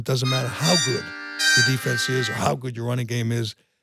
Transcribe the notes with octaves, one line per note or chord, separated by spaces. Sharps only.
A#3 D4 G4 C6 D#6
A#5 D6
D#5 G5
C4 G4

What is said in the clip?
Doesn't matter how good your defense is or how good your running game is.